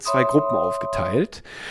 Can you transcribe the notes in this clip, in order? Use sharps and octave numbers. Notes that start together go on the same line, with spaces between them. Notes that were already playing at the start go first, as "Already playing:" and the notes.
C#5 E5 B5 C6 D#6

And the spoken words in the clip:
zwei Gruppen aufgeteilt.